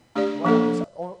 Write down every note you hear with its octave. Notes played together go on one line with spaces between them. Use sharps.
A3 D4 G4 D5
F3 A#3 D4 A4